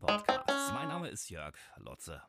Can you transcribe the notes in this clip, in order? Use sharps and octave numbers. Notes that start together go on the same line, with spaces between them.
G#3
C4
C#4